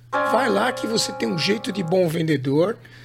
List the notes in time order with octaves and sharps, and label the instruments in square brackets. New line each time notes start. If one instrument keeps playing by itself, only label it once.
[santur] C4 C#4 D5 G#5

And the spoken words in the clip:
vai lá que você tem um jeito de bom vendedor.